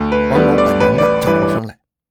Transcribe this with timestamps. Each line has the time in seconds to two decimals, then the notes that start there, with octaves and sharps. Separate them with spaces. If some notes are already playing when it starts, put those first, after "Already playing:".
Already playing: D2
0.12 B4
0.35 D3 G3 B3
0.58 D5
0.80 A1 B4
0.98 D5
1.03 B4
1.27 G2 E3 B4
1.43 B4